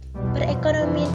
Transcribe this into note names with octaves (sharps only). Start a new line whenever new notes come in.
E2 B2 G3
F3
F2 C3 E3